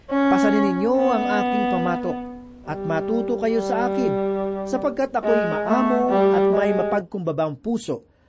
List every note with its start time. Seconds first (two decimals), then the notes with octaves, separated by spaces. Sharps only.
0.10 C#4
0.96 B3
2.67 G3
3.53 G3
5.24 G#3
5.67 A3
6.09 G3
6.52 G#3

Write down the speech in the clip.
Pasanin ninyo ang aking pamatok, at matuto kayo sa akin, sapagkat ako'y maamo at may mapagkumbabang puso,